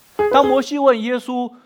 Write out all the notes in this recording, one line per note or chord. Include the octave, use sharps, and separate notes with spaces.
G#4
B4
G#4